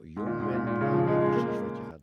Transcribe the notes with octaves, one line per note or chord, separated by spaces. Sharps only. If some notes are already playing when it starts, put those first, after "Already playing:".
G#2
A#2
G#2
A#2
A#2
C#3
F3
G#3
G#3
A#3